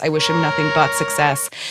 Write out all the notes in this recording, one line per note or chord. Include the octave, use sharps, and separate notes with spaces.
A#4 C#5